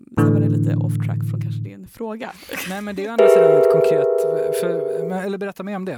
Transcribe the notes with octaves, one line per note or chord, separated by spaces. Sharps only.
A2 D3 E3
G4 G#4 A#4 B4 E5